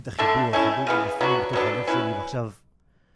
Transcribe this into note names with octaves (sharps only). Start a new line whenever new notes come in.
D3 A3 D4 A4
A3 C#4 E4
C#3 E3 B3
F#3 B3 D4 F#4
F#3 B3 D4 A4
C#4 E4 B4